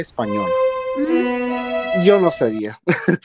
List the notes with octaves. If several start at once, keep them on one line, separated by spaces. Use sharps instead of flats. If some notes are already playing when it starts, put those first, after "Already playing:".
C5
B3
E5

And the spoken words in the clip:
española. Mm. Yo no sabía.